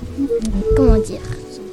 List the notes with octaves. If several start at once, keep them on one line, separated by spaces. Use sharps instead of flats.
C#4
A#4
A3
G3
A4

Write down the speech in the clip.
Comment dire